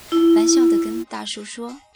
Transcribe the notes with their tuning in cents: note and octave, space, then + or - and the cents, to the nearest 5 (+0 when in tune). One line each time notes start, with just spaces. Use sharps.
E4 +20